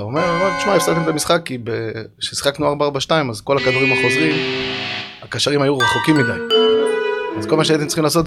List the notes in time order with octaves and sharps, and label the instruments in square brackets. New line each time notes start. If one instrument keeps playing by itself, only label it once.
[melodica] C#4 F#5 [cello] C5
[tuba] C3 [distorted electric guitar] B3
[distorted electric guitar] G#2 E3
[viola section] A#5 B5 [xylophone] D6 G6
[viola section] A#3 [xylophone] F#6
[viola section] B3 C#4 F5 [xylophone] A4
[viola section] G#4 B4
G#3 E4 F4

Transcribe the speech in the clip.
אומר? אני אומר, תשמע, הפסדתם את המשחק כי כששיחקנו 4-4-2, אז כל הכדורים החוזרים, הקשרים היו רחוקים מדי. אז כל מה שהייתם צריכים לעשות